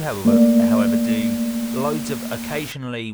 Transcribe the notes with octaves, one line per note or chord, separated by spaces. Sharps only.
A3 A#3 D5